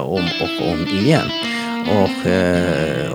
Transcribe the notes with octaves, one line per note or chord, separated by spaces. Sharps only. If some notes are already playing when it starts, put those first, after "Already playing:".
D4
F4
E4
E4
D#4
D4
D4
D#4
E4
E4
A#3
B3
C4
A#3
F3
E3